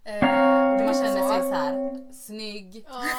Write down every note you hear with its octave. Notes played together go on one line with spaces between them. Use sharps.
C4 C#5 F5 A#5